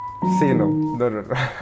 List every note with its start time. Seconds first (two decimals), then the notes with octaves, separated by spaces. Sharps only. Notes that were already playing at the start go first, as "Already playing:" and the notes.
Already playing: B5
0.22 F#3 A#5
0.52 D#3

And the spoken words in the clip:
Sí, no, no, no,